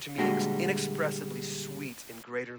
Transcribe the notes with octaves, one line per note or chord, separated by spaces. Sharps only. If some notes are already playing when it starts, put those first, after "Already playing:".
A#2 D3 G3 G#3 F#4